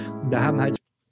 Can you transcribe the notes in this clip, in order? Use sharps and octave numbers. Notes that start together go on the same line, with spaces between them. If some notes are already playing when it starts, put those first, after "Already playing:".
Already playing: A2 G#3 C#4 E4
A2 G#3 C#4 E4 A4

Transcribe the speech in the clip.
Und da haben halt